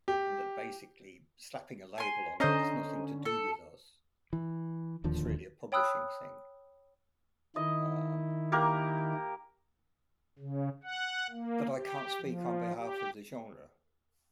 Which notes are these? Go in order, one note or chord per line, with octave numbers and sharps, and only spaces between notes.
G4
G#5 C6
D3 C#4 C5 D#5 A#5
A4
E3
D1 D#2 D3 F3
C#5 G5 B5 D#6 E6 F#6
D#3 E4 D#5
A#3 G4 A#4
C#3
F#5
A#3
G4
F3
G4